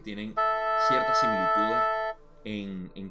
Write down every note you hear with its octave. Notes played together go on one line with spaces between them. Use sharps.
A4 E5